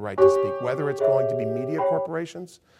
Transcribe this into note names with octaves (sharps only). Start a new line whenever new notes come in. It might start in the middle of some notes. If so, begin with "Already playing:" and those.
G4 C#5 G#5 C#6
G#4 C#5 E5
C#5 G5 B5